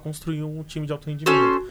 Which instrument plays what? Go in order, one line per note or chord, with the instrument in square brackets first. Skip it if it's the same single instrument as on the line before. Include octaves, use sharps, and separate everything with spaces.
[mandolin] C#4 A4 C5 [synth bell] F#4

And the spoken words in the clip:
construir um time de alto rendimento.